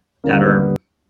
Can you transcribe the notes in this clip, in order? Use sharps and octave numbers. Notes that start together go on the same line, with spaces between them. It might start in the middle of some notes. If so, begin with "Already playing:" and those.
D#2 D3 G3 A#3
B3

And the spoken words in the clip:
that are